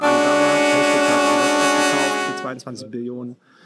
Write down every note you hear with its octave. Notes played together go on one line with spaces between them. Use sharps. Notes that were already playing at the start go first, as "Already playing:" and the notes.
G#3 C#4 D4 F#4